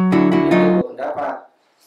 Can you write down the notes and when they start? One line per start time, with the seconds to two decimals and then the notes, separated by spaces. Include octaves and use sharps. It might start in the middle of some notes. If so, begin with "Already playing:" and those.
Already playing: F#3
0.12 D3 E4 F#4
0.32 D3 E4 F#4
0.51 F#3 D#4 F4